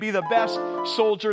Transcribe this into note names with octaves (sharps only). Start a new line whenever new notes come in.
G#5 B5
F3 A3 D#4 F4
D4
D5 E5 B5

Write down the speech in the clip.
be the best soldier